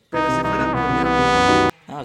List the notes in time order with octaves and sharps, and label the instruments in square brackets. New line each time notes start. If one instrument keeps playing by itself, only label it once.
[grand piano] C2 [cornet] D#4
[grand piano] C3 E3
[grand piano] C2 [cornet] D#4
[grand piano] C3 E3
[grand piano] C2 [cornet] B3
[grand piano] C3 E3
[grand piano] C2 [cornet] B3
[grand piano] C3 E3
F#2
D#3 G3 D#4 F#4